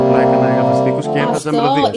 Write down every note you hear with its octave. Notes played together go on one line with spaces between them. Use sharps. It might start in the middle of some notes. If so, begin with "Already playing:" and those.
Already playing: C3 G3 A#3
D3 F3 A3 C4